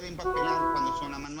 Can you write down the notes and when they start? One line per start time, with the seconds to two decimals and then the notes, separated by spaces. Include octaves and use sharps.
0.25 F#4
0.34 B4
0.44 E4